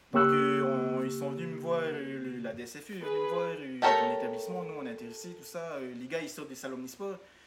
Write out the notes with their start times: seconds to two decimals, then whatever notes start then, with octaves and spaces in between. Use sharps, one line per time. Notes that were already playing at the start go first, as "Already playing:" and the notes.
0.14 C#3 A#3 G4 C#6 E6 F#6
3.00 G#4 B4
3.82 A3 G4 A4 A#4 C#5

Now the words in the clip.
Donc euh, ils sont venus me voir, euh, la DSFU est venue me voir, euh, ton établissement, nous on est intéressés, tout ça. les gars ils sortent des salons omnisports.